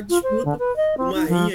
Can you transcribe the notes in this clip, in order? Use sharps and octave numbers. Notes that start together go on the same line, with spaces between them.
F4
C5
D3
B4
D#5
C4
D#4
F3